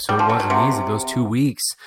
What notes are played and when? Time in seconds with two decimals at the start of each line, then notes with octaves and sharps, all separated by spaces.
0.09 G3
0.19 F3
0.29 F#3
0.40 F#3
0.50 C3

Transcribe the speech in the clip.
So it wasn't easy. Those two weeks